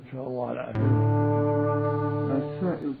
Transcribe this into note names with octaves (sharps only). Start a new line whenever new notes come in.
A2 D3 D4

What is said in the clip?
إن شاء الله العافية. اللهم آمين. السائل